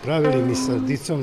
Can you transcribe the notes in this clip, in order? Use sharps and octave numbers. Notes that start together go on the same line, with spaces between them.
C4